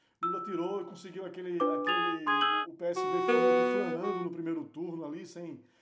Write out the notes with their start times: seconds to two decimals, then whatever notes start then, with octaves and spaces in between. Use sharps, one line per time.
0.23 E6
1.60 D4 B4 D6
1.87 G#4 A6 F7
2.27 G#4 C6 G#6
2.41 E6 G6 F#7
2.96 F#4
3.28 B3 A#4
3.42 B4
4.03 F#4